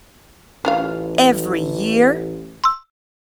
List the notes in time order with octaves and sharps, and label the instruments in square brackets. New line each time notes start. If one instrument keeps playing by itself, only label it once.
[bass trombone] A1 [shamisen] C#4 F4 F5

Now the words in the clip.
Every year.